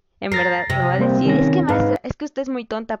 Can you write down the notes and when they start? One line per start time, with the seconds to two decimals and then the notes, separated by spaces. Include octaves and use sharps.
0.32 A#4 A6 A#6 C7
0.70 C3 A#6
0.99 G3 A#3 C5
1.25 D#3 C#4 A#6
1.69 G#2 D#4 B4 F5